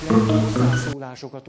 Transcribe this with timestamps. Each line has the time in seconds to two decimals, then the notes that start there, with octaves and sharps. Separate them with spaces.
0.10 A2
0.29 D#4
0.56 B2
0.73 F#6